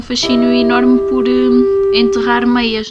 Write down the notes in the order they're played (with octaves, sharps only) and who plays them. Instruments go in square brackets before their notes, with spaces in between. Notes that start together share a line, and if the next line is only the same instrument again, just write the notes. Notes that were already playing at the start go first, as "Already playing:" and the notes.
[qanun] E4 D#5 B5 [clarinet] G4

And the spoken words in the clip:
fascínio enorme por uh, enterrar meias